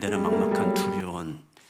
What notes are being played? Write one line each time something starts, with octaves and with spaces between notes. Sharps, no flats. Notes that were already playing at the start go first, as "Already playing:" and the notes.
G#3
G3
A3
A#3
G#3
G3
F#3
G3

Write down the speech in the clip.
되는 막막한 두려운